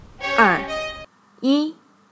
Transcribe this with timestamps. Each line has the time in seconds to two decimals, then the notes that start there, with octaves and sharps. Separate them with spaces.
0.22 C#4 G4 C#5
0.68 D#5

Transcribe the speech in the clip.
二，一，